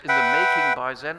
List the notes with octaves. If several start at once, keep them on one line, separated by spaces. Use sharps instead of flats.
B4 E5 F#5 G5